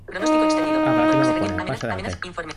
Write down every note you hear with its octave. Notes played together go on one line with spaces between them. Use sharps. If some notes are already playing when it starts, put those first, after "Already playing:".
D#4
D#4